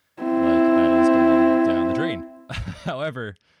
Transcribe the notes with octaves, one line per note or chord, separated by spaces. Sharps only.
C4 E4